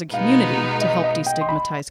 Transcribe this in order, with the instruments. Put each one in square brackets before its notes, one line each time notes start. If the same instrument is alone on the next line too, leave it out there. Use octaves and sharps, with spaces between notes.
[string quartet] B2 G#3 B3 D#4 [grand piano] F5
[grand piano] D#5
D#5
G5
C6
B5